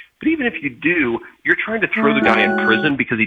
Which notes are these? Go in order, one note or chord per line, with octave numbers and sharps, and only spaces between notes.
A3
G#3 E4 F#4 C#5 G5 F#6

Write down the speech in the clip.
but even if you do, you're trying to throw the guy in prison because he